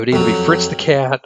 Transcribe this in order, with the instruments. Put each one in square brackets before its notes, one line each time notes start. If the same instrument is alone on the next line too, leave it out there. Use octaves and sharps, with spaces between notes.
[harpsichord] F2 F#3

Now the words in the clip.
would either be Fritz the Cat